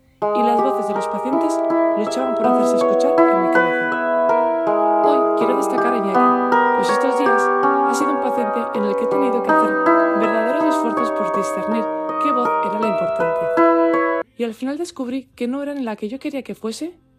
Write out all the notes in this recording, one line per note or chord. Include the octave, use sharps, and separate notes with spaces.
G#3
G4
A#4
E4
E4
E5
B3
C#5
E4
B4
E5
A#4
G#3
G#4
G3
G4
B3
A#4
C#5
G4
C#4
C#5
D#5
B4
G3
D#4
E4
E5
D#4
C#5
C#5
A#4
D#5
A#4
E5
B4
E4
C#5